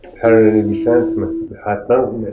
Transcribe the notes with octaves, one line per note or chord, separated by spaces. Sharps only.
E4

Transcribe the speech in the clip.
ترانه نویسند حتما